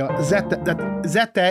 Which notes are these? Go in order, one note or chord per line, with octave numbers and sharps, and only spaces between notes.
D3 C5
D2
F3
D2
G3 A#4
A#4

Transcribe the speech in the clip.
a Zete, tehát Zete